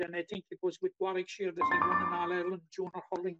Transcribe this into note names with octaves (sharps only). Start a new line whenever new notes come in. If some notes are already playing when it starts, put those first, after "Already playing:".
C6
A6
D6
D6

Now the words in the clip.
And I think it was with Warwickshire that he won an All Ireland junior hurling